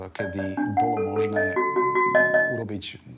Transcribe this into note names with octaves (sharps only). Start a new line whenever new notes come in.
D5
D5
D4
F#5
A4
A4
D#5
F#4
F#4
F#4
D#5
D#5